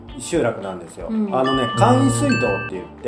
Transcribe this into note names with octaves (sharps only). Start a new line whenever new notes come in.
D6 A6 F#7
A#2
G6 E7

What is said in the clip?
集落なんですよ、うん。あのね簡易水道って言っ